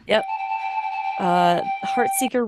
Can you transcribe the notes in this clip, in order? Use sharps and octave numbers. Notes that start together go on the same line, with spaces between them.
G5
A5
G5
A5
G5
A5
G5
A5
G5
G5